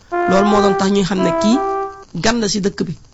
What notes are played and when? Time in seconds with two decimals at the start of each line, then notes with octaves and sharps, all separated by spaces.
0.13 F4
0.48 G4
1.18 E4
1.53 G4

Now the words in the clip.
Loolu moo doon tax xam ne kii gan la ci dëkk bi.